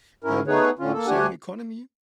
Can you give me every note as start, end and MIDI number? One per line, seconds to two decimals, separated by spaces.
0.24 0.40 44
0.24 0.40 61
0.24 0.40 64
0.24 0.40 70
0.47 0.70 57
0.47 0.70 59
0.47 0.70 63
0.47 0.70 68
0.47 0.70 71
0.47 0.70 73
0.79 0.92 45
0.79 0.92 50
0.79 0.92 61
0.79 0.92 65
0.93 1.07 58
0.93 1.07 69
1.07 1.26 38
1.07 1.26 57
1.07 1.26 62
1.07 1.26 67
1.07 1.26 78
1.07 1.26 80